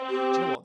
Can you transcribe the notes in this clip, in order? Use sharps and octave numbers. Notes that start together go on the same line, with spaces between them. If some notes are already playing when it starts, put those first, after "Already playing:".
Already playing: C4
G4